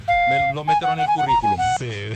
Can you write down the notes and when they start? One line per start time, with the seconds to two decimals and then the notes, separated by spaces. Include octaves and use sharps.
0.08 F5
0.67 G#5
0.83 F#5
0.98 F#5
1.07 G#5
1.18 F#5
1.28 A#5
1.43 G#5
1.58 F#5